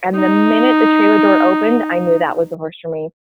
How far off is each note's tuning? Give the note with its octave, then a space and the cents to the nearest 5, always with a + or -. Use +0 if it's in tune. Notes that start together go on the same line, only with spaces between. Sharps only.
D#4 -5